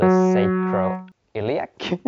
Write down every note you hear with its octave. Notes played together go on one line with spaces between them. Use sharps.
F#3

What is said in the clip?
the sacroiliac.